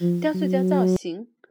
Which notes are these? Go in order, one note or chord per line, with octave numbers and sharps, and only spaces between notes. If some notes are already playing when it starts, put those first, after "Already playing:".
Already playing: F3
F#3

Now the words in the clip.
雕塑家造型。